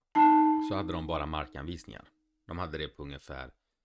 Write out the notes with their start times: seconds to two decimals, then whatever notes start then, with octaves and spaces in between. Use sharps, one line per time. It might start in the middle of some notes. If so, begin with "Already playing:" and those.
0.15 D#4 A5